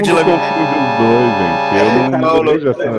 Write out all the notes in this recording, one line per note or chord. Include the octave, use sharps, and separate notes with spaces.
C#3 G3 G#5 A5